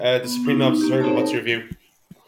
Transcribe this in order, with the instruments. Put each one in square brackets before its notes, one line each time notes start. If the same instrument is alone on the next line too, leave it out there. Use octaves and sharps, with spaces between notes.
[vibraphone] B3
B3 C#4 D#4 E4
D#4
A#3 G4
C4 D#4 G#4 C5 C#5 A5
A#4